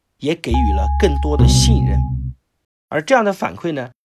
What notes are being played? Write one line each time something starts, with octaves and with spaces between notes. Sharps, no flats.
C#2 G#5
C2 B2